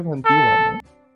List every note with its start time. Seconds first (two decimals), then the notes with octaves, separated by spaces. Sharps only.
0.25 A4